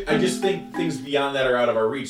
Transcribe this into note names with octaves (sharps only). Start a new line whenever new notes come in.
G#3 B3 G#4
G5
C4 D#4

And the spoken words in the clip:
I just think things beyond that are out of our reach.